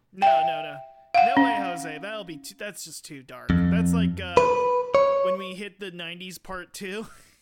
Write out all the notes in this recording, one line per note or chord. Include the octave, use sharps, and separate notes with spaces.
E5 G5
F5 F#5
C#4
F2
B4
C#5